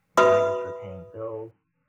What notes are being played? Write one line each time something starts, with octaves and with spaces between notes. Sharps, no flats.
F#4 B4 E5 B5 D#6